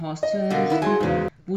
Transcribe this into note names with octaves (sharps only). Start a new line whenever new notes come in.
D#5
B2 D3 A#4 F5 F#5
D#3 B3 E4
F#3 G#4 G#5 C6
G#1 E2 G#2 C#3 F#4 B4 F5